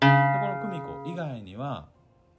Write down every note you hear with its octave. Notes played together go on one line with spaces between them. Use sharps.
C#3